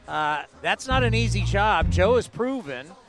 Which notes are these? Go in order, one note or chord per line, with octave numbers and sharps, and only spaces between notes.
A#1
F2